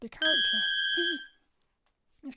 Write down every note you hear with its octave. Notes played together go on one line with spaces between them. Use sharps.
G6 G#6